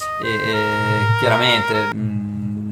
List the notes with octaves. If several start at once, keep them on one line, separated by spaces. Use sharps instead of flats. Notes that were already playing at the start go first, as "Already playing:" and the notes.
Already playing: D#5
C5
A#4
A#4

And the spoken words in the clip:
e, e chiaramente mh,